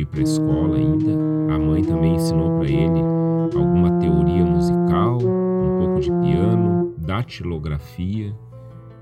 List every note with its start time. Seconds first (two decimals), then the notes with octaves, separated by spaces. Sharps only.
0.18 D#3
1.02 D#3
1.85 E3
2.70 E3
3.54 F3
5.21 F#3
6.05 F3